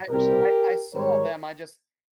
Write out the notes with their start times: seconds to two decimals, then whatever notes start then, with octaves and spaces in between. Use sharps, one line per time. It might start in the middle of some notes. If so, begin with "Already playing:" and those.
0.10 C2 C3 G3 C4 G4 A#4
0.94 G#2 D#3 G3 A#4 C#5